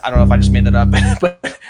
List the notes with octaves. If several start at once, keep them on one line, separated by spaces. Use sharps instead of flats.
C2 G2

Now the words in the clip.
i don't know if i just made that up but